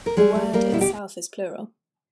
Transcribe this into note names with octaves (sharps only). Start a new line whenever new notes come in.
A#4
G3 G#3 G#4
G3
G3 A#3 A#4
B2 E4
G4